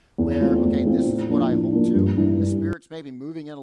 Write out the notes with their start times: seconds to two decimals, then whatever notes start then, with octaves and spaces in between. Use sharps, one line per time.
0.18 E2
0.41 E3 A3 C4 F4
0.63 E2
0.85 E3 A3 C4 F4
1.06 A2
1.29 F3 A#3 D4
1.51 A2
1.72 F3 A#3 D4
1.94 G2
2.17 E3 G3 D4
2.38 G2